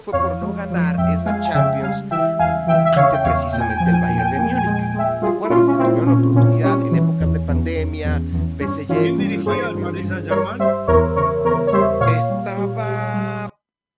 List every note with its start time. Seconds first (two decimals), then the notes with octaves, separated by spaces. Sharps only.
0.12 F2 C#5 F5
0.42 G#3
0.70 F3
0.97 F2 E5 G5
1.26 G#3 F5 G#5
1.45 G#5
1.54 C#3 E5 G5
1.82 G3 F5 G#5
2.11 E3 E5 G5
2.39 E2 F5 G#5
2.67 E3 E5 G5
2.85 E5
2.96 C#3 C#5 F5
3.13 G5
3.24 E2 C#5 F5
3.53 A#2 G5
3.60 G#5
3.69 G5
3.77 F3 G#5
3.86 G5
3.93 G#5
4.01 G5
4.09 A#2 G#5
4.18 G5
4.25 G#5
4.33 G5
4.37 A#2
4.42 G#5
4.50 G5
4.58 G#5
4.65 G#3 G5
4.74 G#5
4.82 G5
4.90 G#5
4.94 G#3 E5 G5
5.22 G3 F4 G#4
5.44 E4
5.50 A#2 C#4 F4
5.67 C#4
5.78 A#2 C4 E4
6.06 A#2 C#4
6.35 A#2 C#4
6.63 G3 C#4
6.91 E3
7.20 E2
7.49 E2
7.77 E2
8.05 E2
8.33 E2
8.61 G2 C#4
8.89 E3 C#4 F4
9.18 G3
9.46 G2 G#4 C5
9.75 G2
10.04 G2
10.31 G3 A#4 C#5
10.60 G3 C5 E5
10.87 E2 A#4 C#5
11.16 C#3 A#4 C#5
11.44 E2 A#4 C#5
11.67 C#5
11.73 G3 C5 E5
12.00 A#2 C#5 F5
12.30 G3
12.57 G3
12.86 G3
13.14 G3